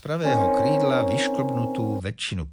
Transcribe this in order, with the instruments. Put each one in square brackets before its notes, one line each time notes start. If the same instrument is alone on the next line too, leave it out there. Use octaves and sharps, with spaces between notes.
[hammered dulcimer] D#3 C4 C#4 A#4